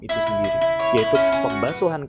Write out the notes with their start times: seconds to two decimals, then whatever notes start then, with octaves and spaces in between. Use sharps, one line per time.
0.09 E4
0.26 E4
0.44 E4
0.61 E4
0.79 C#5
0.97 E4
1.15 C#4
1.32 C#4
1.50 F#4
1.68 B4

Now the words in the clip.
itu sendiri, yaitu pembasuhan